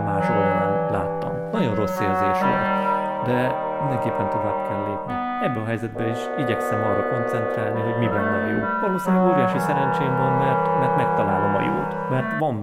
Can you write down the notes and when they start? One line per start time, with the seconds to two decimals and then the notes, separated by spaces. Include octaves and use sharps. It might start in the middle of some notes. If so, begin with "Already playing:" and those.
Already playing: G2 E3
0.18 F#3
1.51 F#3
1.96 F#3
2.40 D#2 D#3 G3
2.84 G3
5.06 B3
5.95 C2 B2 B3
7.73 G3
8.01 F#3
8.09 G3
8.17 A3
8.61 G3
9.06 F#3
9.50 F#2 E3 G3
11.28 G3
12.17 A3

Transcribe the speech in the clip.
más oldalán láttam. Nagyon rossz érzés volt de mindenképpen tovább kell lépni. Ebbe a helyzetben is igyekszem arra koncentrálni, hogy mi benne a jó. Valószínűleg óriási szerencsém van, mert, mert megtalálom a jót, mert van